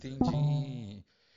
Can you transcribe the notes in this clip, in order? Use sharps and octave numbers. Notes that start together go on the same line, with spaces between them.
B3
E3
D3